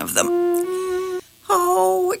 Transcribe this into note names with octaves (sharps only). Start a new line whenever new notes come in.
F4
F#4